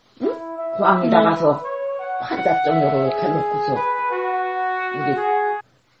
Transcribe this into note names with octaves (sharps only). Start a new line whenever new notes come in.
E4
E5
E5
B4
C#5
F#5
F#5
E5
G#4
B4
F#4
G#4